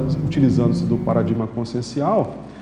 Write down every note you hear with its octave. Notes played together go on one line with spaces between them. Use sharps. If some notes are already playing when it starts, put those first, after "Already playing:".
Already playing: G1 F2 D3
E3
F#3
F3
E3
F3
F#3
F3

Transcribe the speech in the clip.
utilizando-se do paradigma consciencial,